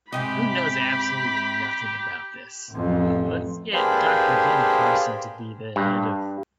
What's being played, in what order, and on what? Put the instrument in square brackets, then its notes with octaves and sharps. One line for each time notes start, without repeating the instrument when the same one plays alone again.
[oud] G#2 C3 D#5 [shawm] G4 [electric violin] B5
[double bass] A1 F2
[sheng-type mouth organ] A#3 D4 G4 G#4 B4 C5
[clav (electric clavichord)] G2